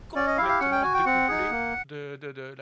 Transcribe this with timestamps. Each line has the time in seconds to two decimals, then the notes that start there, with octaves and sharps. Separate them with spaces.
0.15 C#4 D5
0.27 D#5
0.38 E4 F5
0.42 G4
0.49 F5
0.60 C#4 F#5
0.72 G5
0.83 F#4 G#5
0.94 G5
1.05 C4 F#5
1.28 D#4 G#4
1.51 A#3